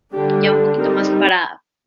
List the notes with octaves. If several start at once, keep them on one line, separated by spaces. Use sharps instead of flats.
D3 G3 D4 G4
G3 C4 D#4 A#4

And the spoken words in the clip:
ya un poquito más para,